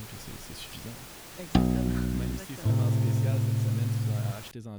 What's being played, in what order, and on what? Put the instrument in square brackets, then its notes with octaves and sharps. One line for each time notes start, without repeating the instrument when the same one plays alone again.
[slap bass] B1
[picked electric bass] A2 C3